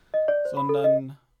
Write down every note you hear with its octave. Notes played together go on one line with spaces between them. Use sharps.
D#5
D5
C5
B5
A4
D#5